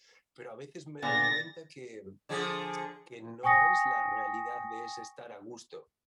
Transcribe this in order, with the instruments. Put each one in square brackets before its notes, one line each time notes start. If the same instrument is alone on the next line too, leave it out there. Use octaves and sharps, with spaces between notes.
[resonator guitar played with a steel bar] A#2 D3 B3 [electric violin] A6 A#6
[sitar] D3 F3 G#4
[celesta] G5 G#5 C#6 D#6 A#6 C#7